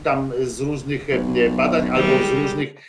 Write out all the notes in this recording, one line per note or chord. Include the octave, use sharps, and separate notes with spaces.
B1
D#3 G3 G#3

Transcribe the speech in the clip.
tam z różnych e, badań albo z różnych